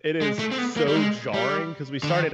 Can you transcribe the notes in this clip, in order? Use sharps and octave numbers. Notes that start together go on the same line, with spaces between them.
G#3
A3
C4
B3
A#3
G3
G#3
G3
D3
D#3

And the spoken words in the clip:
it is so jarring. Because we started